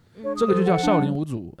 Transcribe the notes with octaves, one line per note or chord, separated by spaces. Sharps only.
D4 C#5
D#6
F3 A4 C5
F#5
D4
G3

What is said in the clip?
嗯这个就叫少林五祖。